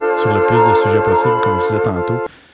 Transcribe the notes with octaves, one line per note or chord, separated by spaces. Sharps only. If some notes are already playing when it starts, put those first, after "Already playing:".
Already playing: D4 F4 A4 C5
A#5
A#5
B5
F4 A4 C5